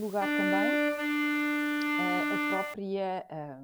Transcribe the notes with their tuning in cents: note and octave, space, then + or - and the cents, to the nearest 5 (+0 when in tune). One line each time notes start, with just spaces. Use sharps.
D4 +10
D4 +15